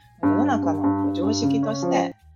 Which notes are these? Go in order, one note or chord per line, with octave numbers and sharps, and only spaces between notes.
G2
G2
G2
G2
G2
G2
C#3
C#4
F3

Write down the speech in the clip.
世の中の常識として、